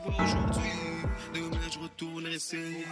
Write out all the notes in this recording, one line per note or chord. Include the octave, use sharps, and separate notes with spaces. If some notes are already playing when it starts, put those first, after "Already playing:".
F#1 B1 A3 G#5 E6 B6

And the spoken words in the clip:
pas aujourd'hui, demain je retournerai essayer.